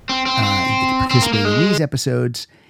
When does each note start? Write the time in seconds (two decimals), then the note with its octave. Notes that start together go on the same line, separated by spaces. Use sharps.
0.09 C4
0.26 C4
0.43 C4
1.11 C4
1.22 A#3
1.33 A#3
1.45 G#3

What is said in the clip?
Uh, you get to participate in these episodes,